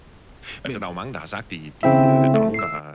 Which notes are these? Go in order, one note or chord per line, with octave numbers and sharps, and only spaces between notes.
C#3 C4 E4 E5
A3
E6 C7